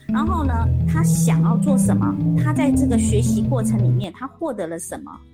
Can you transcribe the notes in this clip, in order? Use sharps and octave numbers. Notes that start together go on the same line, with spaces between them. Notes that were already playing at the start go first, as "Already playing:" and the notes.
A3
E2
E2
B2
E3
E3
E3
E3
G3
G3
A2
D4
E3
B2
C4
E2
A3
B2
A3
B2
A3
B2